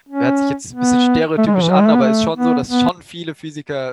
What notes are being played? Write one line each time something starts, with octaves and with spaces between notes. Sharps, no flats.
C#4
B3
A3
G#3
F#3
E3
F#3
G#3
A3
B3
A3
B3
B3